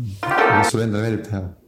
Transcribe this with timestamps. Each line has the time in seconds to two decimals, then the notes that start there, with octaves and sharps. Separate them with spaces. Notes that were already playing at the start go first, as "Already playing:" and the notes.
0.23 F4
0.31 G4
0.38 F3 A#3 F4 A4